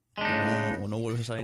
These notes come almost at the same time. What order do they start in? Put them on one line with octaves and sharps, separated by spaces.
G#3 D4 D#4 A2 C#3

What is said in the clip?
o no, o no vuelves a salir.